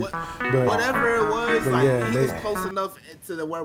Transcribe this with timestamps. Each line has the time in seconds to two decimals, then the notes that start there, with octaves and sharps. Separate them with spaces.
0.13 E3
0.40 B3 F#4
0.67 G#2
0.94 E3 A3 C#4
1.21 D#3
1.48 A3 D#4 F#4
1.74 B2
2.01 A3 E4
2.29 E2
2.55 F#3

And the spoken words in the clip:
What- but Whatever it was, but like yeah, he they- was close enough to the where